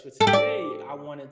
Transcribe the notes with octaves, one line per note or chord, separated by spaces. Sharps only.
A4
G4
D5